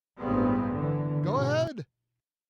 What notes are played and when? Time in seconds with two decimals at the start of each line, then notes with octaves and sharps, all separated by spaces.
0.18 A1 G2 G3 G#3 B3 C4
0.74 D3 E3
1.28 G#2 B2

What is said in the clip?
Go ahead.